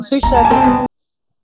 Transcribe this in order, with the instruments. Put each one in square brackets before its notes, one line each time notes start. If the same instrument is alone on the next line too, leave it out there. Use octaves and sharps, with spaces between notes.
[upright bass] B3 [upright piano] A#5
[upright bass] A#3 [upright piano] A5
[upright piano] G#5
[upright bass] C4
[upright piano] A5
[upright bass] B3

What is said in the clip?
Search natin.